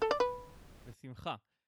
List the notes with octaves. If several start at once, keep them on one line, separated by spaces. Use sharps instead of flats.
A4
D5
B4